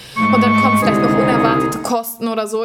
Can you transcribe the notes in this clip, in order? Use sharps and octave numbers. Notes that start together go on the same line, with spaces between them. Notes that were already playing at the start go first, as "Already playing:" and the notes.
G#2 G#3 A3 C#6
C2 D3 D#3 D#4 G#4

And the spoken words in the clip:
und dann kommen vielleicht noch unerwartete Kosten oder so.